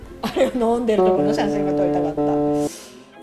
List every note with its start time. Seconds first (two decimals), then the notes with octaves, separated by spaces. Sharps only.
0.97 F#3
1.17 D3
1.37 D3
2.17 D3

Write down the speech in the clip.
あれを飲んでるところの写真が撮りたかった。